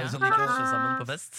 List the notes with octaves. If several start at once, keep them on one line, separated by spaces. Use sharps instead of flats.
G4
A4
G#4
B3
C4